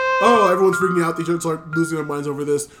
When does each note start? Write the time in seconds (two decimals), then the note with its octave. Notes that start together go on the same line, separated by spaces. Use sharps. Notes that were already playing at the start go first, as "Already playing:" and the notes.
Already playing: C5 C6
0.26 C6
0.35 D6
0.73 F6
0.81 D#6
1.73 F6